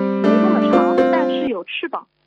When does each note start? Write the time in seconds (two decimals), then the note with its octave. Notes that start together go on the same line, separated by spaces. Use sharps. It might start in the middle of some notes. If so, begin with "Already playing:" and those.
Already playing: G3 C4
0.24 A3 D4
0.62 D4
0.73 C4 F4
0.98 C4 F4